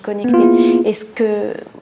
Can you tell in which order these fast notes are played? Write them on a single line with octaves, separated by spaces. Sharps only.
B3 A#3 F4 G#4 E4